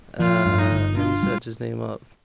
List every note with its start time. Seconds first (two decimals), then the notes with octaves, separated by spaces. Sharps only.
0.19 F3 F4
0.46 G2
0.58 D#4
0.71 G1
0.97 D4 F4
1.23 G3